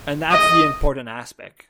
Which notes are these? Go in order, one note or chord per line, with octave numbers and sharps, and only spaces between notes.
D#5